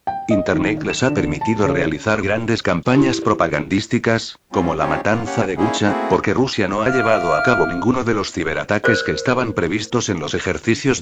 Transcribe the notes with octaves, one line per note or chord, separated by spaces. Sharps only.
G5
D#5
D#3
E7
D3
A5
C#3
E4 G4
G3 C4 C#4 F4
C4 C#4 D#4 F4 G4 C#5
A#3 B3 F4
A#3 C#4 G4 C#5 F#5
A#3 C#4 D#4 E4 G#4
A3 A#3 C4 E4 F#4 G#4
E5 F5 D6 F6
A#4 C5 D5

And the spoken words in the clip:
Internet les ha permitido realizar grandes campañas propagandísticas, como la matanza de Bucha, porque Rusia no ha llevado a cabo ninguno de los ciberataques que estaban previstos en los ejercicios